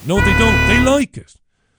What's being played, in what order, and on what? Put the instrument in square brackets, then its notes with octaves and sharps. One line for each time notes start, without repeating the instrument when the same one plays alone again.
[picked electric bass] D1 [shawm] B4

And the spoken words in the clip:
No, they don't. They like it.